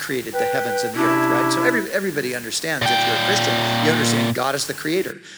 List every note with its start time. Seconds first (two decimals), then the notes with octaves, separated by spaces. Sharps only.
0.34 B4 G5
0.96 C3 C#4 D4 E4
2.82 A#2 G5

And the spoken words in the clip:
created the heavens and the earth, right? So every, everybody understands, if you're a Christian, you understand God is the creator.